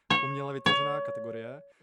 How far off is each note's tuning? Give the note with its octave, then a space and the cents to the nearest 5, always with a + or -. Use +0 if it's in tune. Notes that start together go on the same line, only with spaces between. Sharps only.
C#5 -20
C#5 +25